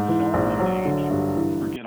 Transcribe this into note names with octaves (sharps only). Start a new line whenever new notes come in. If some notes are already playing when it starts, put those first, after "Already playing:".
Already playing: G#2
E3
A#1
F#3
D3
G2
E3